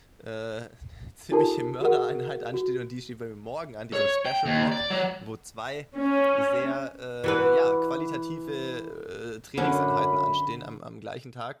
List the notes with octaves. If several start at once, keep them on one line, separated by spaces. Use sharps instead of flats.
D#4 F4 G4 A4 A#4 A5
F#4 G#4 A#4 F#5
F#4
C#5
G5
D#2
D5
F#3
C#4
E3 F#4 B4
F#2 D3 C#4 D4 B5